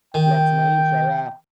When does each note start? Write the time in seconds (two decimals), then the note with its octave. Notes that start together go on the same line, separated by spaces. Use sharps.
0.14 D#3 G5